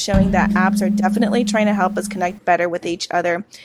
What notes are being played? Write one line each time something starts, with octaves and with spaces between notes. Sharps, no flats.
F#3 G#3